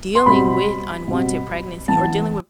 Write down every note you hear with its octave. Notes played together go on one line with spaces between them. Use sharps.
C6
B2 G3 C4 B5
B2 G3 C4
E3 B3 A5